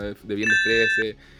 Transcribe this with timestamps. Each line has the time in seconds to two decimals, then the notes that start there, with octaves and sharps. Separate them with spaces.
0.43 E7
0.46 A6
0.50 G6